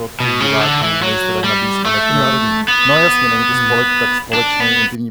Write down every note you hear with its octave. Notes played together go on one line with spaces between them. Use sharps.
B2
C#3
D3
E3
F#3
G3
A3
B3
D4
B3